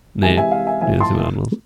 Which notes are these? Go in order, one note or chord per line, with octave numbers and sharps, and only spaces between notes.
C3 E3 G#3 E5 G#5
E5 G#5
F5
E5 G#5
A2 F3 A3 E5 G#5
A5 C6